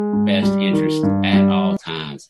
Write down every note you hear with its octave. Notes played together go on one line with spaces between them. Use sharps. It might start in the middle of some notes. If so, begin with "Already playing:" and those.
Already playing: G#3
G#2
G3
D#3
G2
G3